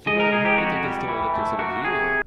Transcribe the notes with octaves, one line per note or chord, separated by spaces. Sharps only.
G#3 D#5
A#4
D#4 G#4
G4
F2 F#4
G3
E3
A3
A#3 F#4
C3 G#4